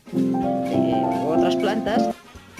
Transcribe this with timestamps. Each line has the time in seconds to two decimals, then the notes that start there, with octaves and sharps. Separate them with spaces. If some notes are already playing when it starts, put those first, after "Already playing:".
0.12 F2 C3 G3 C4
0.34 G5
0.43 D5 F5
0.73 C2 C3 F3 E5 G5
0.92 G5
1.03 F5 A5
1.34 A#2 F3 C4 E5 G5
1.94 F3 A3 D5 F5